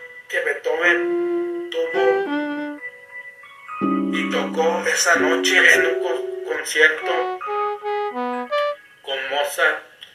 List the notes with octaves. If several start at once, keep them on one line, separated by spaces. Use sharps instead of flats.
F4
G4
D4
G3 C#4 D#4 E4
C#4 F#4
F#4 G4 E5
F#4
G#4
G#4
B3
D5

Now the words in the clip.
que Beethoven tuvo y tocó esa noche en un concierto con Mozart